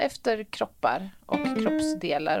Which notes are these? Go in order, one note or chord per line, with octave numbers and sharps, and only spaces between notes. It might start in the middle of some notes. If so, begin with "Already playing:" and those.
D4
C4
A3
D#4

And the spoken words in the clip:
efter kroppar och kroppsdelar